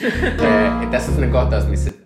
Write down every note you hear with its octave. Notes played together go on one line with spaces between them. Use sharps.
D#1
A#1 A#3 E4 G#4
C#2 F3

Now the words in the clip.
eh, tässä on sellainen kohtaus, missä